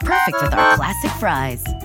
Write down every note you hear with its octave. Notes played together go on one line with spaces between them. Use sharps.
F#5 G5 A#5 C6
E4 C#5 F6
D#4 A4 C5 G5 C#6 F#6
A#5